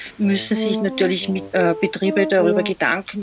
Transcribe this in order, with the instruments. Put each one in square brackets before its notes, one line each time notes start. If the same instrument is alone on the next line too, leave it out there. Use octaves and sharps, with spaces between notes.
[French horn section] A2
A3
C4
G2
A4
D#4
G#3